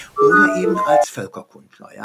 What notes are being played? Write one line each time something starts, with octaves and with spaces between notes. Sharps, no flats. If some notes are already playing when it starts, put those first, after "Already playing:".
G#4 D6 E6
D4 D#6 F#6
E5
E4 F4 A4 A#4
D#5 C6
D5 F5 F#5 G#5